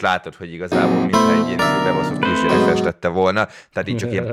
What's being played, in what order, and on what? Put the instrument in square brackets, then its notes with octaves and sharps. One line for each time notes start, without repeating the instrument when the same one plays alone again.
[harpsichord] A#1 F#3 [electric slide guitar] C4 D#4
[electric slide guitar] B2 [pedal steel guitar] A3 [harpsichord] E4 C5 B5
[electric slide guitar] F#2 B2 D3 [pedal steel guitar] A#4 [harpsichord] D5 E5
[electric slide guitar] A3 C4 [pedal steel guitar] B4 C5
[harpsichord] G#2 B2 F#3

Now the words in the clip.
látod, hogy igazából, mintha egy ilyen izé, bebaszott kisgyerek festette volna, tehát így csak ilyen